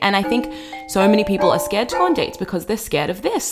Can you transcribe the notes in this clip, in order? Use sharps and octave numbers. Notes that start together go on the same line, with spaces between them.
D#4 C5 G#5
G5
D5 F5 A5
D4 F4 D5 G#5 A5 C6
F4 B4 C5 E5 G#5 A5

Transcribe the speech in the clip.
And I think so many people are scared to go on dates because they're scared of this.